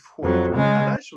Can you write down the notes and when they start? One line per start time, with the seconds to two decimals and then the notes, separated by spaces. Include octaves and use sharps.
0.23 F2 F#3
0.55 C#3 G#3